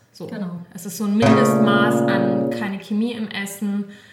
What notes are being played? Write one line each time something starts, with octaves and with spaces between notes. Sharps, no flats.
A#2 C#3 A3